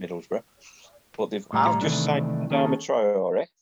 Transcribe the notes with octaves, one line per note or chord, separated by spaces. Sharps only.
A2 G3 A#5
C3 D#3 E3 A3 D4
D#3 A#3 C#4 G#4 A4